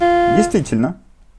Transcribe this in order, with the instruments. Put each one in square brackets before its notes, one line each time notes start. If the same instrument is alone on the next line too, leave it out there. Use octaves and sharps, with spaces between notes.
[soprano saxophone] F4